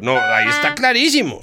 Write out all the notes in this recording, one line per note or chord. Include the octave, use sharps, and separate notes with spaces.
F#5
D4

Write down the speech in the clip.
No, ahí está clarísimo.